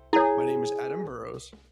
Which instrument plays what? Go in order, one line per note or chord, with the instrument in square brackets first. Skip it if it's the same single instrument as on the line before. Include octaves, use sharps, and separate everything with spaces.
[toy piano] E4 C#5 [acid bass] G#4